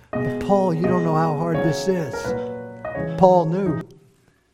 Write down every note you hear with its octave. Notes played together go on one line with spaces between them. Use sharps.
B2 G#3 D#5
B2 G#3 D#5
C#3 F#3 C#5
A#4
A#2 F#3 B4
D#5
C#3 E3 G#3 C#5
C#3 E3 G#3 D#4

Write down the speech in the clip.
But Paul, you don't know how hard this is. Paul knew.